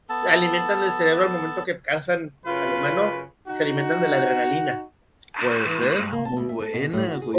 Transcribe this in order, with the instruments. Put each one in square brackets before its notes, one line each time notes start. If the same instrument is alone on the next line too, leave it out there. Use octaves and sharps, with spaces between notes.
[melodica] B3 A4 A5
[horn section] F#2 C#3 F4 B4
D#4 F#4
[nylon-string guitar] E3
D2
G2
A#3
A5
D2
E5
A4
B2
A2
F#4
G#4